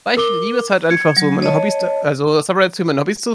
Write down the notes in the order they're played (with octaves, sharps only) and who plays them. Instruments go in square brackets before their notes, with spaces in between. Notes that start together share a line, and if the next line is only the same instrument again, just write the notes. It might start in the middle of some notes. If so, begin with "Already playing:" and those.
[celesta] A#4 D6 G7
G#6 C#7
[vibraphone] F#3
C#5 D#5 A5